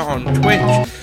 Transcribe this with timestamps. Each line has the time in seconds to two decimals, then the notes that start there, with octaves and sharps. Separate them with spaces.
0.10 G1
0.26 F2 C#3
0.43 B1 F#5
0.52 D#5
0.60 B2 G#3
0.69 A5